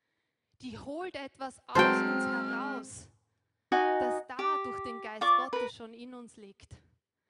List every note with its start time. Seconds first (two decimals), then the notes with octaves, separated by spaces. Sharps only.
1.75 F#3 G#3 C4 C5 G5 A5 C6 F6
3.72 D#4 F#4 D#5 G#5
4.39 G4
5.21 F4 D5 C#6 D6
5.53 A#4 B4